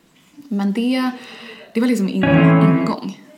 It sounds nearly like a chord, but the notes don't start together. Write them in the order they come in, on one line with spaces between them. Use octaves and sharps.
C#4 E3 D#3 A3 C4